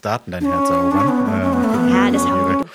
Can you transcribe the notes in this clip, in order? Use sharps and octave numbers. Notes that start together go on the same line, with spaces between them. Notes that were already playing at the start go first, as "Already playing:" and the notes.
D4
C#4
D4
C#4
B3
A3
C#4
B3
A3
B3
C#4